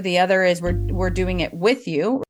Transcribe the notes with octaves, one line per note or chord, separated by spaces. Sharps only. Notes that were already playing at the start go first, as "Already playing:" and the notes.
G1 F4